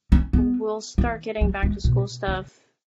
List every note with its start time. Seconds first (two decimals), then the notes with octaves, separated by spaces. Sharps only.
0.12 C#4
0.33 B3
0.98 E3
1.41 F#3
1.63 G#3
1.84 B2
2.28 C#3